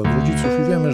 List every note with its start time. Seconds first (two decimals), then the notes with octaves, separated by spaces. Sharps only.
0.04 D2
0.44 B3